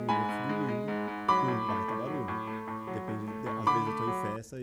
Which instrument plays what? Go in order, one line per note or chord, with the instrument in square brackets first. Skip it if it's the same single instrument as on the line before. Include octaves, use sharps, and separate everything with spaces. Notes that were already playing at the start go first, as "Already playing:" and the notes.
Already playing: [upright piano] G#3
G#2 G#5 B5
G#2
G#3
G#3
G#2
G#2
F#3 B5 D6
A2
A3
A2
F#3
A2
A3
A2
F#3
A2
A3
A2
D3 B5 D6
A3
F#3